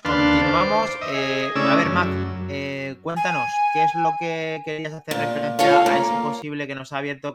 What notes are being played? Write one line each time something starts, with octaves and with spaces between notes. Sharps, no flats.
D#2 D4 B4 F5 A5 C6
C5 D6
D#5 E5
G#4 D#5
C#3 A3 C#4 E4 D5 E6
F#2
G#5
A#2
F4 A4 C#5 F5
A#3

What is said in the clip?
Continuamos. Eh, a ver, Mac, eh, cuéntanos, ¿qué es lo que querías hacer referencia a ese posible que nos ha abierto?